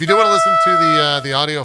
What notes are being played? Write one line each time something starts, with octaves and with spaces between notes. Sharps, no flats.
E5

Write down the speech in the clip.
you do want to listen to the uh, the audio